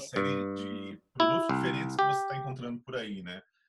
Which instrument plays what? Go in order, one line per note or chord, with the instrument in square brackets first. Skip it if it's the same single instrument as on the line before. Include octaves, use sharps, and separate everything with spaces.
[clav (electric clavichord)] G2
E4
C2
G4